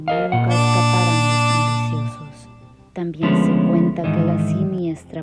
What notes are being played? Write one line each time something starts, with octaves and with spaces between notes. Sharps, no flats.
A#4 D#5 F5
A#2 F#5
D4
D3 F3 G#3 A3 B3 C#4
G#2 D#3 E3